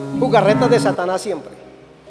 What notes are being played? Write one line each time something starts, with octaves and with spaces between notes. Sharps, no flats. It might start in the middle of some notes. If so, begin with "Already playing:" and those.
Already playing: C#3
D#3 G#3 C#4
C3
C#3
C#3